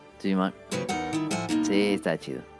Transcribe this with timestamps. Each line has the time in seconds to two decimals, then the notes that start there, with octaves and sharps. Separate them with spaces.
0.71 C#3 F3 F#3 A#3 C4 B4
0.89 E2 D#4 A#4 F#5
1.13 D#3 E4
1.31 A2 F3 E5 F#5 G#5
1.49 B2 E3 A#3 D#4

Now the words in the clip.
Sí, man. Sí, está chido.